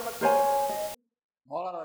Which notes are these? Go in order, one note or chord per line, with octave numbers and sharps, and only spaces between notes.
A#4 C5 C#5 G#5
D#5